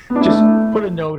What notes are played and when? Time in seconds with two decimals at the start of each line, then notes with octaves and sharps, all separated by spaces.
0.10 B3
0.16 D4
0.21 E4
0.27 A3